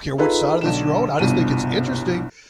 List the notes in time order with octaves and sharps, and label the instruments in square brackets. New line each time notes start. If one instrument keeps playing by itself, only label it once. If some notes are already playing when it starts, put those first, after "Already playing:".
[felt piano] D#4 F4 G#4 A4 B4
B1 D3 E7
G1 C2 B2 D#7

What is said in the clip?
care which side of this you're on. I just think it's interesting.